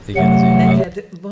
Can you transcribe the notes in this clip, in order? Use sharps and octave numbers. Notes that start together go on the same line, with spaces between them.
C3 F#3 A3 F#5